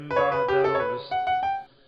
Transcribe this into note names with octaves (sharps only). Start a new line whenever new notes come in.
B4
C#5
B4
G4
A4
C#5
B4
F#5
F#5
G5